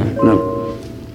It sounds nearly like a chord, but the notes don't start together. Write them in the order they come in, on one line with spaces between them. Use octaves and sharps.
C#5 C6 A#4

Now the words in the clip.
نعم.